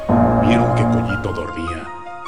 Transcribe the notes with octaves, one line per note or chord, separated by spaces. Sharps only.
A#1 A#2